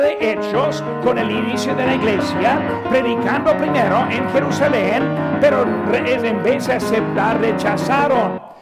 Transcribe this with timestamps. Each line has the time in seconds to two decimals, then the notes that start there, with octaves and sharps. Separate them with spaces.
0.04 G#4
0.20 D#4
0.37 G#3
0.54 D3
0.70 D#4
0.87 A#3
1.03 F3
1.19 G#2
1.36 B3
1.53 G#3
1.69 D3
1.85 F2
2.02 G#2
2.19 D4
2.35 F#3
2.52 G#2
2.68 A#4
2.85 F4
3.02 A#3
3.18 B2
3.34 F#2
3.51 F#3
3.68 D3
3.85 F#2
4.01 G#2
4.18 F#3
4.34 D#3
4.50 G#2
4.67 D4
4.83 A#3
5.00 D#3
5.17 F#2
5.33 G#2
5.50 G#3
5.66 F3
5.83 G#2
6.00 D#4
6.16 A#3
6.32 F#3
6.48 B2
6.65 F2
6.82 G#3
6.98 D#3
7.15 F2
7.32 D4
7.48 F#3
7.65 D#3
7.81 F2
7.98 A#3
8.15 F#3